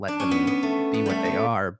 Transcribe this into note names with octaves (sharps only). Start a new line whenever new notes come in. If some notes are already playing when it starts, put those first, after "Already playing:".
D4
C#4
B3
B3
A3
B3
G3 A3
B3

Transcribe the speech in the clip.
let them be what they are.